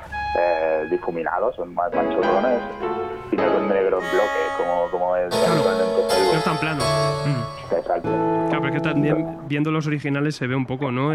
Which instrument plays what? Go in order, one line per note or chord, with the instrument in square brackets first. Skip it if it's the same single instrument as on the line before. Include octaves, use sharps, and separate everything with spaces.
[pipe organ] G#5
[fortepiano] B3 C#4 E4 G#4
G#3 F4 B4 F5 G5 B5
F4 F#4 A4
C#4 E4 G#4 A4 D#5
[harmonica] C#4 [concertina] D#5
[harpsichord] A3 B3 C#4 A#4
G#4 A4 B4 F5
D3 E4 C#5 C#6
[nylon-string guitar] E3 A4